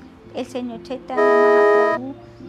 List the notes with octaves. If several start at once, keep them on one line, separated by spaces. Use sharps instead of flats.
E4 G#4 D#5